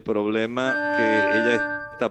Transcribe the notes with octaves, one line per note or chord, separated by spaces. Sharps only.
D4 G6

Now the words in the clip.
problema que ella está